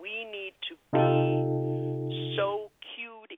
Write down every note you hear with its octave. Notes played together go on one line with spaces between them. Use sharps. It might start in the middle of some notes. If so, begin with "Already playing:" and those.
C3 D#4 F4 G4 A4